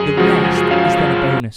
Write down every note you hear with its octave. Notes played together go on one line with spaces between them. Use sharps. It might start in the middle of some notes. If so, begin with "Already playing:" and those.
Already playing: F#2 G#4
C#3 F3 G#3 F#4
F#2 G#4
G#4
C#3 F3 G#3 F5
F5
F#2
C#3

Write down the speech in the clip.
The rest is then a bonus.